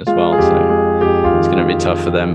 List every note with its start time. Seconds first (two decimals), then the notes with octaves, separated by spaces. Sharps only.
0.07 G#3 F4
0.32 G#4
0.38 F2 G4
0.69 G#3 G#4
1.01 F2 G4
1.24 F4
1.32 D#3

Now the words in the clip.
as well. So it's going to be tough for them.